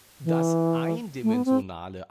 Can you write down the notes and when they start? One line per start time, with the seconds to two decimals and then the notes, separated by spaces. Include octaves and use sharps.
0.24 E3
1.23 A3
1.34 B3
1.45 C4